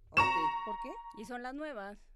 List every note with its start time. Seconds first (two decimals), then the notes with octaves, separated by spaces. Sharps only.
0.17 A#5 C#6 E7